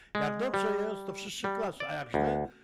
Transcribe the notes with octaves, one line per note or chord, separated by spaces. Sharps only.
G#3
G3
G3
D5
D2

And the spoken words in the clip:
Jak dobrze jest, to wszyscy klasy, a jak źle,